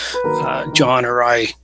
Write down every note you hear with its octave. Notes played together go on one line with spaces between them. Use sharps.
B4
D#3 F#3 A#3 A#4
D#3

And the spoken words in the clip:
uh, John or I,